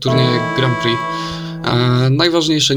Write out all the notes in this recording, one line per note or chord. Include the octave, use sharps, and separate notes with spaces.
D#3 E3 A3 E4 C#5 E5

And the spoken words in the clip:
turnieje Grand Prix. Najważniejsze